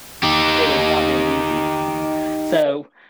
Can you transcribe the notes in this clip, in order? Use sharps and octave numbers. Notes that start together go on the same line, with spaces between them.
D#4 G4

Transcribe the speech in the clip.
it has not been easy. So,